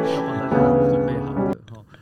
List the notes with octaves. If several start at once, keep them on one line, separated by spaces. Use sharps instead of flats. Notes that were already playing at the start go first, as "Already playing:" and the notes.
Already playing: E3 A3 C#4 E4 G4
D2 C#3 E3 B3
B2 G3 C#4